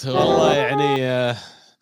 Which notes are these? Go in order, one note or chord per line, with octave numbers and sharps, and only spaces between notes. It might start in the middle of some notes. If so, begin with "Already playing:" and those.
E2 C3 F3 G#3 F#4
G4
G4
A4
G#4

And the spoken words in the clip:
والله يعني آه،